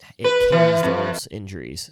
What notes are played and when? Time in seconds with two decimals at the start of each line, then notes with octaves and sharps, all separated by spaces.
0.24 B4
0.52 E3
0.83 F2